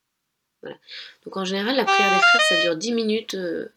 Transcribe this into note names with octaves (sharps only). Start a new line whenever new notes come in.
G4
F5
D#5